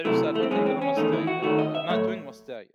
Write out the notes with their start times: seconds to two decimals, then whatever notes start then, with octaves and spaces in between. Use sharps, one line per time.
0.05 C3 F#3 A3 E4
0.35 A3
0.43 C4
0.51 F#2 E3 G#3 C#4
0.66 C4
0.82 C#4
0.97 E2 D#3 A3 D#4
1.13 E4
1.27 F#4
1.43 F#2 D#3 F#3 A3 F#4
1.58 D#5
1.75 E5
1.89 A2 F#3 A3 C#5